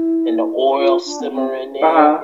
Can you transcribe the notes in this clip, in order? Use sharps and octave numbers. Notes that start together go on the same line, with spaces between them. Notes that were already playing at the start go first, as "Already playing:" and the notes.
Already playing: E4
F4
D4
B3
C4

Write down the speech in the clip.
and the oil simmer in there, Uh-huh.